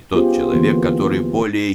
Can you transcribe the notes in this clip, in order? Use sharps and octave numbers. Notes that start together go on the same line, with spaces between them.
B3 C#4 F4 G4 G#4 C5
D3 E3 A#3 B3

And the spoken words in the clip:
тот человек, который более